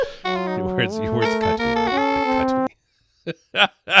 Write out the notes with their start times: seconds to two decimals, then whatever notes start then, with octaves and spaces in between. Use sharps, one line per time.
0.25 F#3 F#4
0.36 F4
0.47 D#4
0.92 A3
1.21 A4
1.25 A#4
1.42 A4
1.58 A#3 A#4
1.76 A4
1.87 F#4
1.92 C#4
1.98 A4
2.25 C4